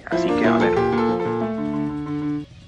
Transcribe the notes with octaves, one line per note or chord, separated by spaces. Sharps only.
F3 E4
A#3 D4
A#2 E4
F3 A4
A#2 G4
A#2
A4
F3
A4
A#2
A3
D3
D3
D3
D3
D3